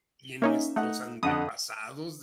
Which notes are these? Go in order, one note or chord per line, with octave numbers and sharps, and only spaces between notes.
A#3 C#4 D#4 E5
A3 D#4 F#5
F2 D3 F#5 D#6